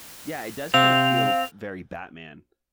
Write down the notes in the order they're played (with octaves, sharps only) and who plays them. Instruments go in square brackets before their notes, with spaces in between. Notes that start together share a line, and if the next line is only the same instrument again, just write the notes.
[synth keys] C3 [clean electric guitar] C4 [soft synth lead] F5 [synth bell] F7